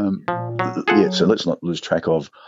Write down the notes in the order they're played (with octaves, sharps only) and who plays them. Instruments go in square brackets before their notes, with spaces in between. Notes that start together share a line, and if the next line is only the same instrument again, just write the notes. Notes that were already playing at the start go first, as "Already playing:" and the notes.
[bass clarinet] A#2 [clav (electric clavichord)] F3
[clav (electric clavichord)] F#3
[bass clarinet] F4 [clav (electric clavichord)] G#4 A4 F#5
[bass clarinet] F#3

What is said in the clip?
Um, yeah. So let's not lose track of